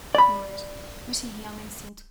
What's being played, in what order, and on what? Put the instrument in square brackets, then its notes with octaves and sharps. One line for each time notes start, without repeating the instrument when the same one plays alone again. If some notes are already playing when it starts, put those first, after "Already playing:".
[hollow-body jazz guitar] D5 B5